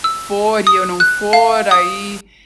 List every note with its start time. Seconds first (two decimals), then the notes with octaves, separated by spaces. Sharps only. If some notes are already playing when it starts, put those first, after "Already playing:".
0.04 E6
0.67 D#6
1.00 F#6
1.33 F5
1.71 D#6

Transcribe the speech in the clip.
for e eu não for, aí